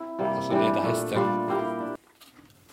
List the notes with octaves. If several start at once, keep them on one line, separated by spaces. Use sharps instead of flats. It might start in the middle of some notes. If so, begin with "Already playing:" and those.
Already playing: C4 E4
C3 G3 A#3
E3 G3 D4 G4
A#2 A3 D4
G3 D4 F4
A#3 E4 G4 A#4
D4